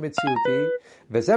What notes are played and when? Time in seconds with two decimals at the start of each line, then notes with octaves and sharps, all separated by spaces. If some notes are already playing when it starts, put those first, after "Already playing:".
0.18 F5
0.27 G#5
0.36 A#5
0.45 B4